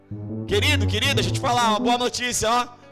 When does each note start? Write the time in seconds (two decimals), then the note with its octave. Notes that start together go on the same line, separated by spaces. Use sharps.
0.11 G#2
0.29 A2
0.49 F#2
1.04 G#2
1.15 B2
1.23 A2
1.42 B2
1.61 G#3
1.79 B3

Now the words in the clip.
Querido, querida, deixa eu te falar uma boa notícia, ó.